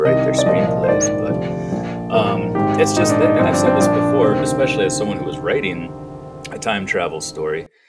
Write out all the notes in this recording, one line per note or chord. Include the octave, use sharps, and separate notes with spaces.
C2 C3 D#3 D#5
D5
C2 A#2 F3 D#5
D#5
C5
A#1 G#2 D#3 D5
D2 C3 F3
A#1 A#2 F3
A#1 G#2 F3 A#4
G#1 G#2 D#3 G4
A#1 G#2 D#3 D#4
D4
D#4
G1 G2 F3 C4
D4
C4
A#1 A#2 F3 D4
D2 C3 D#3 C4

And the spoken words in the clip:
write their screenplays, but um, it's just, and I've said this before, especially as someone who was writing a time travel story,